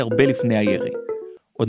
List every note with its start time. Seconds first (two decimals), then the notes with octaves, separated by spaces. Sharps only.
0.11 C4 E4 G4 B4
0.26 C5
0.39 B4
0.67 A3 C4 F4 G#4 C5
0.81 B4
0.94 A#4
1.09 A4
1.22 F#4